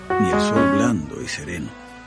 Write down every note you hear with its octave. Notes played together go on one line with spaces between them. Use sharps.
F#4
G#3
C#4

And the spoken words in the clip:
ni el sol blando y sereno.